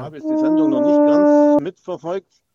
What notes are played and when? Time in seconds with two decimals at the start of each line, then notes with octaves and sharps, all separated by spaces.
0.23 D#4
0.72 D4